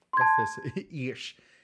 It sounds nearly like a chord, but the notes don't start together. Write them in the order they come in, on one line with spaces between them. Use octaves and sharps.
C6 G#6 A5